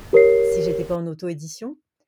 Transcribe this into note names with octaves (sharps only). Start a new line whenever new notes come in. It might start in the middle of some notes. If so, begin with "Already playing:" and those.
G4 A#4 C#5 C7